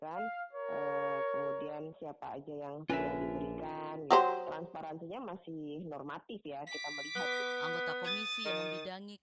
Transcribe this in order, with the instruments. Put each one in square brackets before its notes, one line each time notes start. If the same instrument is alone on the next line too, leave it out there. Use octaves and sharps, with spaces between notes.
[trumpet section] F5
A#4 C#5
[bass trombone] A#1 [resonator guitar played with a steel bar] D3 B4 G#5 [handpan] C#4 [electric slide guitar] F4 A#4 E5
[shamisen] F#3 G4 C5
[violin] D6 B6
[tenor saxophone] B3
[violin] D#6 A6
[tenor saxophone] D#3